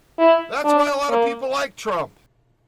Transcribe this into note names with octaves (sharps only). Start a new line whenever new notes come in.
E4
D4
A#3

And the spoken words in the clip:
that's why a lot of people like Trump.